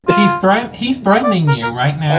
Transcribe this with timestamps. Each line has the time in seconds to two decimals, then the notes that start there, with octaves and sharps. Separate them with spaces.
0.08 F4
1.24 D5
1.48 A#4
1.63 A#4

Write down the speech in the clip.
He's threat. He's threatening you right now.